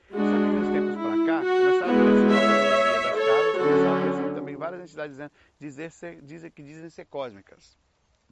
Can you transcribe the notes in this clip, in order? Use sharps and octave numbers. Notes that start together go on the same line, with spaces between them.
G#3 D4 F#4
F#4
E4
F#4
G#3 B3 E4 F#4
C#5 E5
A4 C#5
D3 F#3 C#4 F#4 A4